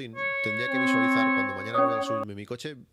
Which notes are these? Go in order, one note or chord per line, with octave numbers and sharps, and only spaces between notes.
C#5
C4
C#4 C#5 D#6